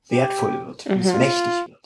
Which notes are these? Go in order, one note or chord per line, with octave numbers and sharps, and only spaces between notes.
G4
F4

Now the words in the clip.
wertvoll wird, wo es Mhm. mächtig wird.